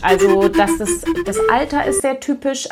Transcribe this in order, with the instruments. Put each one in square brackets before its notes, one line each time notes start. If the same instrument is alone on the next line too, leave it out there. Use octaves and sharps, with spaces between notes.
[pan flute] G4
G4
F4
F4
E4
E4
F4
E4
F4
G4
A4
G4